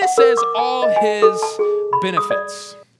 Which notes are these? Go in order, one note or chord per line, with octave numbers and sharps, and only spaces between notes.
F#5
A#4
D6
G#5
D#5
G#5
A4
A5
G#4
B5
D#6
D5